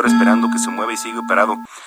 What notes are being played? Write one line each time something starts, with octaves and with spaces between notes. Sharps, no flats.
A#3 A5 E6 G#6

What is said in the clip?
hora esperando que se mueva y sigue parado.